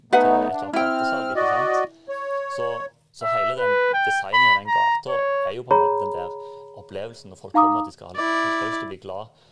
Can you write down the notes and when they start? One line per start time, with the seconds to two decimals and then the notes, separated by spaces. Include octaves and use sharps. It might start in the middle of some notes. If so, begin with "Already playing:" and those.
0.13 A3 B3 D#4 B4 E5 F#5
0.52 D4
0.73 C4 E4 G5 F6
1.36 F#4 D5 D#5
2.09 C#5
3.23 E5
3.57 B4
3.93 G5
4.33 B5
4.67 A#5
5.08 C#5
5.71 G#4 C#5 A#5 B5
7.54 D#4 F5 A#5 D6 D#6
8.15 E4 D5